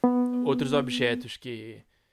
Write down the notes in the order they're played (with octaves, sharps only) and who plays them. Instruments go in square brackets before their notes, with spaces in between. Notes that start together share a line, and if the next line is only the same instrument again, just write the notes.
[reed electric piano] B3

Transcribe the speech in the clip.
outros objetos que